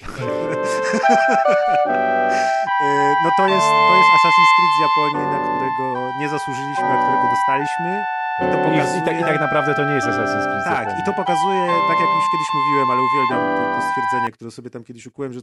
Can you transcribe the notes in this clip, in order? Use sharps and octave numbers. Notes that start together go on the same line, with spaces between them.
B2 G3 D4 A4 C5
E5 G5
D5 F#5
G2 F#3 B3 D4 E5 G5
G5 B5
D3 A3 D4 A5 C6
G2 D3 F#3 B3 D4 A5 C6
G5 B5
B2 F#3 B3 D4 G5 B5
F#5 A5
D3 F#3 C4
E5 G5
C3 G3 D4
F#5 A5
G5 B5
C3 E3 G3 A5 C6
A5 C6
G2 E3 B3 D4 G5 B5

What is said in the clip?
E, No to jest, to jest Assassin's Creed z Japonii, na którego nie zasłużyliśmy, a którego dostaliśmy. Tak. I to pokazuje... I, tak, I tak naprawdę to nie jest Assassin's Creed Tak, i to pokazuje, tak jak już kiedyś mówiłem, ale uwielbiam to, to stwierdzenie, które sobie tam kiedyś ukułem, że